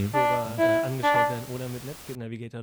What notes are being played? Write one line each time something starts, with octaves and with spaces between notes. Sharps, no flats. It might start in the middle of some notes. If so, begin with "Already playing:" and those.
D4
E4
D4